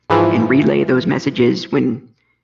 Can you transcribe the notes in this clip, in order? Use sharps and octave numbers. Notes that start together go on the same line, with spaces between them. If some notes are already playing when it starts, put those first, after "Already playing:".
G#2 E3 F3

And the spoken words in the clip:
and relay those messages when